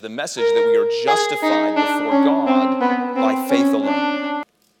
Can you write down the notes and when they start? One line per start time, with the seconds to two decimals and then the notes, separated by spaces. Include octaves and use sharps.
0.38 A#4
1.07 G#4
1.42 D#4
1.76 D4
2.11 C#4
2.46 C4
2.81 B3
3.15 C4
3.49 C#4
3.83 D4